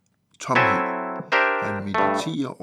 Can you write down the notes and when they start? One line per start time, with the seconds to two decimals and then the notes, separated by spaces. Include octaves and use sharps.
0.55 F#3 C4 E4 A4 E5 G#5
1.32 D4 G4 A#4 C5 E5
1.94 G2 A3